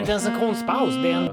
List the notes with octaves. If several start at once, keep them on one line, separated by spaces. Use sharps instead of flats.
A#3
C4